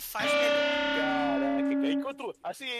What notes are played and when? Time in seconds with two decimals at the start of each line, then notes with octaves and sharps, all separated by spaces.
0.21 C#4 D5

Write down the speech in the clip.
faz melhor. Caraca, cara. Enquanto, assim,